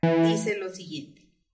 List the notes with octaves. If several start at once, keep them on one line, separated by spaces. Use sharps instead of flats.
E3